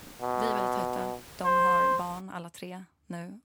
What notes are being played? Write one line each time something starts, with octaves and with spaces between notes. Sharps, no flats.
B2
C5